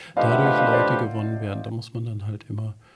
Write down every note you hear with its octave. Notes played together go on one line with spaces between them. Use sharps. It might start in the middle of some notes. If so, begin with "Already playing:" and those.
F3 A3 D4 G4 B4 D#5 F5
E5 F#5
D#5 F5
D#5 F5
C5 D5